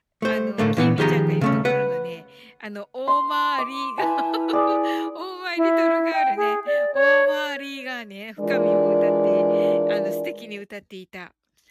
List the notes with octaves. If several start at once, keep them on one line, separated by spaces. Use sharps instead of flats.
A3 C5
A2 D3 A3 A#3
A#2 E3 B3
D#3 F3 G4 G#4 A#5
C#3 A3 C#4
B4 F#5
C6
D6
E4 B4 G#5 A5
G#4 D5
E4
G5
G#4
D5
C#5
E3 G#3 D4 F4 A#4 D5